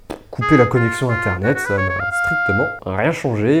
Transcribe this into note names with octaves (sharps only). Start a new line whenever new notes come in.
G#4
F4
F4
F#4
F#4
B4
C#5
C#5
F5
F5